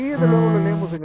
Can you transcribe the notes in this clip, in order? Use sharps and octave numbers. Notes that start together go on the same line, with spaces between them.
E3